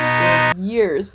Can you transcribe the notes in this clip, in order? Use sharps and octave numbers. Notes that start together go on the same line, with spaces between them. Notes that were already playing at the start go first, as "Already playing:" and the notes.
Already playing: B2 B3 D#4
C5 D#5